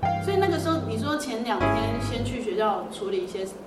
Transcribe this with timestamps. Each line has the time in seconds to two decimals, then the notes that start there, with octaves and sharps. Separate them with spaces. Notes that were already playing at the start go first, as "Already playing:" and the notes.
0.03 G2 E3 F5 G5
1.60 G1 G#2 C#4 E4 G#4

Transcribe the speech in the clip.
所以那个时候，你说前两天先去学校处理一些。